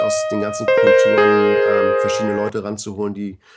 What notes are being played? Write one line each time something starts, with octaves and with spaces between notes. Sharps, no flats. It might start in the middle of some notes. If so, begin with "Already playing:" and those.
Already playing: D#5
C5
A#4
C5
G#4